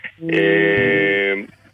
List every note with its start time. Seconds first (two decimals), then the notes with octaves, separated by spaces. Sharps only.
0.21 E3
0.77 B2 D#3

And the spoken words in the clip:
אה,